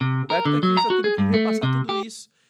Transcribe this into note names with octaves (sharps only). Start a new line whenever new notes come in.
C3
A#4
D3
F#3
A#5
F#4
G#4
G2
A3
C3
G4